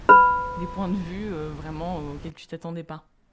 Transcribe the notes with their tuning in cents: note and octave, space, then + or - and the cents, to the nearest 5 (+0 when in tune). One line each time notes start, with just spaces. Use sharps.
B4 +30 B5 +0